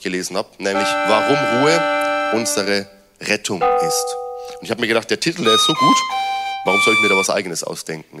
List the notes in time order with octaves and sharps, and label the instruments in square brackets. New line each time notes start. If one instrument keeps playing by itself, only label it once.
[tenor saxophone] D4 [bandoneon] G5 E6
[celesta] B4 F#5 G5 D#6
[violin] D#6
C6
G5
D6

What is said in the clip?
gelesen habe, nämlich Warum Ruhe unsere Rettung ist. Und ich habe mir gedacht, der Titel, der ist so gut, Warum soll ich mir da was Eigenes ausdenken?